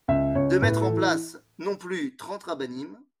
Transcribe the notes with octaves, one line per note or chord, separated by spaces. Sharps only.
C#2 E5
C#2 C#5
A2 B4
A4
E3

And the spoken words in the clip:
de mettre en place non plus 30 rabbinim,